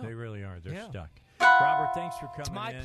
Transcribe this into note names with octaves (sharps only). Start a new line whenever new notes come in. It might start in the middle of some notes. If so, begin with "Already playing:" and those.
F4 E5 F#5 B5